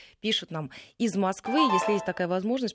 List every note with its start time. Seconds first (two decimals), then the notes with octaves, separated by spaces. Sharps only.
1.46 G5
1.58 C6
1.69 A5
1.81 E5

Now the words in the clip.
пишет нам из Москвы. Если есть такая возможность,